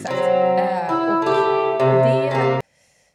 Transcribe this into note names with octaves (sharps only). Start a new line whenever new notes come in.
F#3 C4
E4
A3 G4
C3
C3 A#3